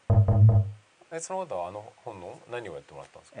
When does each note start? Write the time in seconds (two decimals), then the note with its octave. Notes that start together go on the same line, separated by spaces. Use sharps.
0.10 G#2
0.28 G#2
0.39 A2
0.49 G#2